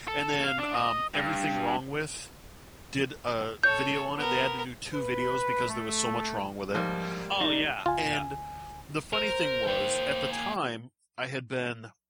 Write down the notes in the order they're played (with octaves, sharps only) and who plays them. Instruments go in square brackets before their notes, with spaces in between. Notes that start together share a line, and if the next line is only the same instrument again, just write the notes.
[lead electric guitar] A4
F5
D4
D#5
G2
[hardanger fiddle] A4 C#5 [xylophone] G6
[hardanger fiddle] B3 A#4
[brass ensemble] B4
A3
[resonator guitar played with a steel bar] G#2 G3 A#3 [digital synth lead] F3
[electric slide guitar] D#4 D5 [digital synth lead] D#5
[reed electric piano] D2 G#5 [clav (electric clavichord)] F4
[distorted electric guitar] A#4 [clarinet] C5
[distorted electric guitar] A#3 G5
[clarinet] G#5